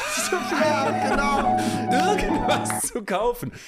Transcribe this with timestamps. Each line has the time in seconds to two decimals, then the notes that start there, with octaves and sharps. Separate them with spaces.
0.17 G#3 E5
0.38 B3 F#5
0.59 A2 D#5
0.80 A2 E5
0.91 F#5
1.01 G#3 G#5
1.23 B3
1.34 G#5
1.44 A2 F#5
1.66 A2
1.86 F#3 F#5
1.98 F#5
2.08 C#4 G#5
2.29 A2 A5
2.43 F#5
2.50 A2 G#5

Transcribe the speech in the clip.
Ja, genau. irgendwas zu kaufen.